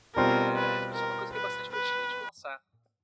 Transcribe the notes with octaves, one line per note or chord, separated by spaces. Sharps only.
B2 G3 C4 F4 A#4
B4
A#4
B4
B4